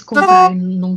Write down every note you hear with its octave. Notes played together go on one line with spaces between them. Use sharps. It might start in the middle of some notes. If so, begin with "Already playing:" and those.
D4
G4
F#4